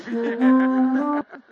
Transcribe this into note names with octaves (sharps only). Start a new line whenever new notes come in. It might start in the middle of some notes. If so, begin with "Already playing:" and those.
A#3
C4
D4